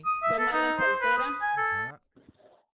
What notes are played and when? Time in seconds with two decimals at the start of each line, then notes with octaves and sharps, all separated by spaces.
0.06 D#6
0.23 E5
0.39 A4
0.53 D#4
0.79 C5
1.02 B4
1.17 D#6
1.42 G#5
1.57 A4